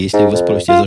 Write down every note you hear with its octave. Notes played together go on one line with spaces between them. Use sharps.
G#2
F2
F4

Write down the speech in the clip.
если вы спросите, за